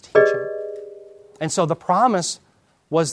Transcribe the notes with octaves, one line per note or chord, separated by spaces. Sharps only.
G4 G#4 B4 D5 D#5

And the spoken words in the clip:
teaching. And so the promise was